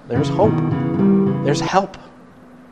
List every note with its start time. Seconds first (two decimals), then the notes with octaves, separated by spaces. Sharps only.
0.16 C#3 E3
0.43 B2 D#3
0.71 C#3 E3
0.94 E3
0.99 D#3 G3
1.26 C#3 E3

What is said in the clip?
There's hope. There's help.